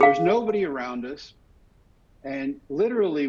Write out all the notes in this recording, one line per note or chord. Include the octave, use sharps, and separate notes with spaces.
G#4 F5